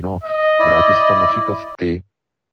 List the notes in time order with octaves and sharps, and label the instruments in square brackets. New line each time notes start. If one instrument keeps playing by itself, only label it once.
[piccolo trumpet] D#5
[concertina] E4 D5